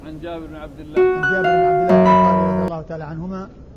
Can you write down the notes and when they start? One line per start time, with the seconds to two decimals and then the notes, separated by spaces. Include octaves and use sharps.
0.96 F#4
1.23 F#6
1.44 F5
1.89 F#2
2.06 B5